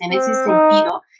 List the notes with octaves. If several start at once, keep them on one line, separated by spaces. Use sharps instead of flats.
C4
D#4